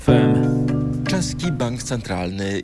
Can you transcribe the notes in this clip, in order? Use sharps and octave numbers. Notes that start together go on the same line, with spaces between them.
B2 D3